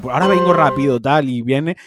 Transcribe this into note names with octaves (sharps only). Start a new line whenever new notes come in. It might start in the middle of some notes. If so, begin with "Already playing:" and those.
G3 C5 C6 F#7